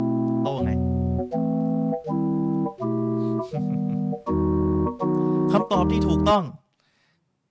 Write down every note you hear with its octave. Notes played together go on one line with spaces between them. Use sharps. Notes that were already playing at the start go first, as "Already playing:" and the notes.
Already playing: B2 A3 C4 E4
E2 B2 F#3 B3
E3 A3 C4
D#3 G3 C4 E4
B2 A3 E4 G4
D#3 G3 B3
E2 D#3 G3 D#4 F#4
D#3 F#3 B3 D#4 F#4
D#2 D#3 G3 D#4 G4